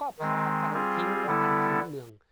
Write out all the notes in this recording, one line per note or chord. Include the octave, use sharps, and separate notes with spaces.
D#3 G#3 C4
G3 C4 F4 G#4
D3 G3 B3 E4 A4